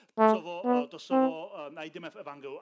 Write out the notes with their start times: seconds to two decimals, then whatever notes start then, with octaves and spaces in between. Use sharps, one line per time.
0.19 A3
0.64 B3
1.12 C4